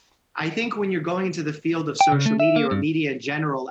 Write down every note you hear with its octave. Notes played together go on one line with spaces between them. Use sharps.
G5
C#3
A3
E5
A#3
G2